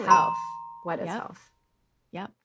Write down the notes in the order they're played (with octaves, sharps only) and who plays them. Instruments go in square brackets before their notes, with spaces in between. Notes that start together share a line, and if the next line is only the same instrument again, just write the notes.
[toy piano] A#5 C6